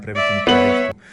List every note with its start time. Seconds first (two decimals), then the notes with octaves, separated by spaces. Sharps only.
0.15 D5 E5
0.47 B3 C#5 E5 F#7